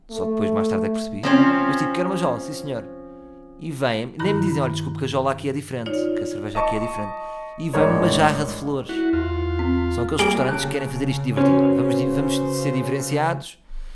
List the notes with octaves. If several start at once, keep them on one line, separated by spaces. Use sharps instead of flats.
A3
F3 C4 C#4
G2 D#3 E4 A#5 B5 F#6
D#4 F4 C#5 D5
D#5 A5 C#6
A1 G#2 A#3 D4 C#5
E4 F#4
E2 F4
C4
G3 A#3 G#4 D7
C#3 A5 F#6
C#4 F#4 B4 C5 G#5